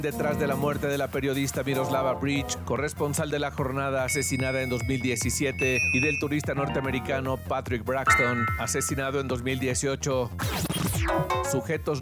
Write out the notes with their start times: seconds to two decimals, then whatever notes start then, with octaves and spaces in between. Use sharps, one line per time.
0.12 A#2 F3 G#3 A#3
1.68 D3 F3
2.30 G#2 B3
4.08 C#7
5.59 E7
5.75 D#7
6.57 D#3 D5 F5 G5 B5
6.69 D2 F3 A#3 F4 A#5 A6 D#7
6.89 G3 A3 A#3 F#5 G#5 A5 D#6
7.07 E2 A3 B4 E5 F6
8.07 E6 F#6 A6 A#6 C7
11.08 F#3 E4 D#5
11.30 F#4 A4 C5
11.44 C#4